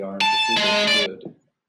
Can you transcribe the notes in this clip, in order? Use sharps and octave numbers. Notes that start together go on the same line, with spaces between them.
A5
G#3
D5